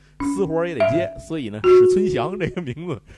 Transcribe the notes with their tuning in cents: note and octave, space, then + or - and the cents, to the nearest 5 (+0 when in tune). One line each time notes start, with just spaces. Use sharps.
C#4 +20
E5 +10
F#4 -15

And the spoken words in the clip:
私活也得接，所以呢，史村祥这个名字